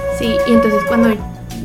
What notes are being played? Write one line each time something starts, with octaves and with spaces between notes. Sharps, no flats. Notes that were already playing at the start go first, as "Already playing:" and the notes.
Already playing: C#5
C5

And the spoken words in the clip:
Sí, y entonces cuando,